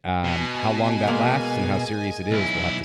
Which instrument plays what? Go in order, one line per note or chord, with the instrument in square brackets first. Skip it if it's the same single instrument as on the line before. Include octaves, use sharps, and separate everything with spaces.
[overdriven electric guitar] B2 [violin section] D#5 G#5
[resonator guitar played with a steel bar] G#3 A#3
[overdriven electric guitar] B1 E4